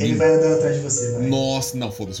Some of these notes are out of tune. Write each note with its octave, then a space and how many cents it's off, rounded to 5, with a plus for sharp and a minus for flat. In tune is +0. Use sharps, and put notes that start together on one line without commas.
B4 -30
B4 -25